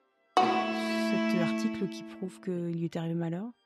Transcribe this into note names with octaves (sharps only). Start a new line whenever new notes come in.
A3 E4 F#4